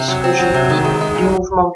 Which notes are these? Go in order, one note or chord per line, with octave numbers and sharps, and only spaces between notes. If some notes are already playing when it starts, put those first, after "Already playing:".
Already playing: C3
F#3
C4
F#3
C3
D#3
G#3
G#3
A#2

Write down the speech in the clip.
ce que je vis, du mouvement